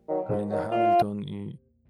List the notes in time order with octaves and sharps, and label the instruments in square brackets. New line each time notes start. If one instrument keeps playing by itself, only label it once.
[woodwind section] D#3 F#3
G#2
D#3 F#3
A#2 F4